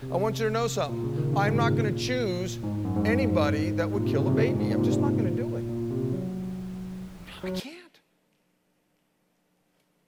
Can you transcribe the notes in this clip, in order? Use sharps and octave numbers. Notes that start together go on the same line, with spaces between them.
C3
A#2
C#3
D#3
C#3
G#2
A#2
G#2
F#2
G#2
A#2
C3
C#3
C3
A#2
G#2
G#2
A#2
C3
A#2
A#2
C3
F#3
F#3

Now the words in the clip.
I want you to know something. I'm not going to choose anybody that would kill a baby. I'm just not going to do it. I can't.